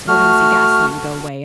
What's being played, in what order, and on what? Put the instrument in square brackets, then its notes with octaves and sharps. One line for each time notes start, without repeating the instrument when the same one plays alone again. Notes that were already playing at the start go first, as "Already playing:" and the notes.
[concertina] A3 F#4 F6